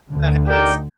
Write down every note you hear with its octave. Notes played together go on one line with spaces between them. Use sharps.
D2 D3
D#4 G4 A#4 D5 G5